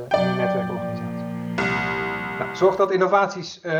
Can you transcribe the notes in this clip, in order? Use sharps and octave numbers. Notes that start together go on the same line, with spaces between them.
F#2 F#3 D5 G5
A#2 F3
C2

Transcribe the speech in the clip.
in die netwerkorganisatie. Nou, zorg dat innovaties